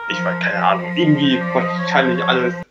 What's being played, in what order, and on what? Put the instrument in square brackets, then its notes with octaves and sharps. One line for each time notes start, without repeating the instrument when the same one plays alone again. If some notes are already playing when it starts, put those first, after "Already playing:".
Already playing: [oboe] A#4
[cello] F3
F3
[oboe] C5
D5
D#5
C#5
C#5
C5
C#5
C5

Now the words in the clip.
ich weiß keine Ahnung. Irgendwie wahrscheinlich alles